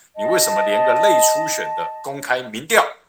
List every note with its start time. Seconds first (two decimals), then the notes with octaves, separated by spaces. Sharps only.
0.16 D#5 A5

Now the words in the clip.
你为什么连个类初选的公开民调